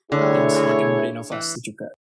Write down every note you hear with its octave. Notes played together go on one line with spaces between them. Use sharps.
D3 A3 E4 G#4 C#5
E3